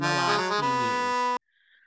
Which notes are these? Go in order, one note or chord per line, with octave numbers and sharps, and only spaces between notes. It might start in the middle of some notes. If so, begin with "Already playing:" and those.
F3
G#3
F#3
G#3
B3